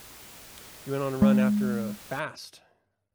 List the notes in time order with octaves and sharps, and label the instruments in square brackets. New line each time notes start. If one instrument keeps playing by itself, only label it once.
[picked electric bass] G#3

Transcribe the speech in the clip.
You went on a run after a fast.